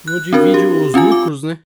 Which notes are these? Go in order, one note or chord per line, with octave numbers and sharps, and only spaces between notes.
F#6
C4 D4 F#4 A#4
G4
C4 C#4 F4 G#5
D6